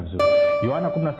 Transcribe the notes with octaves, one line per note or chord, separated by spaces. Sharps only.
D5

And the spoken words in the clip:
vizuri. Yohana kumi na